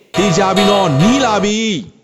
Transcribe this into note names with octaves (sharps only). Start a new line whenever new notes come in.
F#2 C#3 E3
F#2 C#3 E3 E4 F#4
F#2 C#3 E3